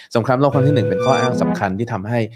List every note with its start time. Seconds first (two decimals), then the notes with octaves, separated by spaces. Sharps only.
0.53 A2 B4
0.99 A#2 A#3 D6
1.29 F3 G#3 B3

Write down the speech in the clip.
สงครามโลกครั้งที่หนึ่งเป็นข้ออ้างสำคัญที่ทำให้